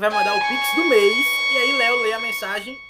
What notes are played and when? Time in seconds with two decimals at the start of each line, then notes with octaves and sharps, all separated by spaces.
0.12 G#5
0.46 C#6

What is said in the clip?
vai mandar o Pix do mês. E aí Léo lê a mensagem